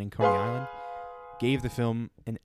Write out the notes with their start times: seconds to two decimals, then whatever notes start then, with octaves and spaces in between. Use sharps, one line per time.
0.21 G#4 B4 F5 C6